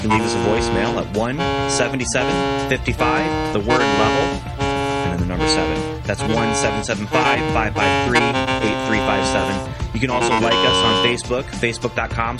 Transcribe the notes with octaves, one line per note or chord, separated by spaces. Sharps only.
A2
A#2
C#3
C#3
D#3
D#3
C#3
C#3
D#3
C#3
D#3
C#3
D#3
C#3
D#3
D#3
C#3
D#3
C#3
C3
C3
C3
A2
A#2
A2
F2
F#2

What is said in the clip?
can leave us a voicemail at 1 77 55, the word level, and then the number 7. That's 1 775 553 8357. You can also like us on Facebook, facebook.com